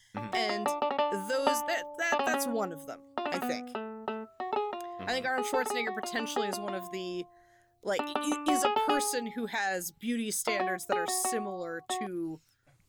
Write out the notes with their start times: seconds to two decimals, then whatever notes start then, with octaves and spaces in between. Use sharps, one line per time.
0.17 D4
0.33 F#4
0.49 F4
0.66 D4
0.82 D4
0.91 C#4
0.99 D4
1.47 D4
2.12 D4
2.19 C#4
2.27 B3
2.34 C#4
3.18 F4
3.26 D4
3.34 C#4
3.42 B3
3.75 A3
4.08 A3
4.40 F#4
4.53 A4
4.56 G#4
4.73 F4
5.38 G#4
5.54 A4
5.66 A4
5.70 G#4
5.87 F#4
6.03 F4
6.19 D4
6.36 G#4
6.53 F4
6.68 F4
7.99 D4
8.15 D4
8.32 D4
8.48 F#4
8.65 G#4
8.76 A4
8.89 G#4
10.47 F4
10.60 F#4
10.92 G#4
11.08 F#4
11.25 F#4
11.90 F#4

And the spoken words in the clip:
Mm-hmm. And those that that that's one of them. I think. I think mm-hmm. Arnold Schwarzenegger potentially is one of the like is a person who has beauty standards that are similar to